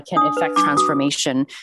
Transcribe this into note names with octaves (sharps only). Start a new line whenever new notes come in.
D4 D#6
B4
D4 D6
F#4 D#6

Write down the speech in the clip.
can affect transformation